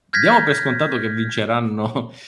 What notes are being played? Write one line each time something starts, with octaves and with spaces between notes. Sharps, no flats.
F6 G6 G#6 A#6 B6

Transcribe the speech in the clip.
Diamo per scontato che vinceranno